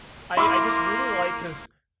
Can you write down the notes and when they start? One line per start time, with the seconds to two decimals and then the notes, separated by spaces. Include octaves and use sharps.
0.37 A#3 E4 C6 D6 F6